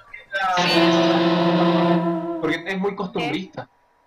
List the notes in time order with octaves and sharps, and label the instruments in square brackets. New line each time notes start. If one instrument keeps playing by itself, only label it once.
[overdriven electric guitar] F3 F#3
[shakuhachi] E4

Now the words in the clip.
Sí, la es- Porque es muy costumbrista.